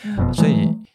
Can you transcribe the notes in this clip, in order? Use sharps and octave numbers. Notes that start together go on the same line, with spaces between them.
F#1 F2 B2
E3 F#3 G#3 A3